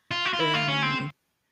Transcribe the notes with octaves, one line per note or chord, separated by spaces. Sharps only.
F4
F#4
F4
E4
F4
C#4
C4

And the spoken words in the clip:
Øhm, ja.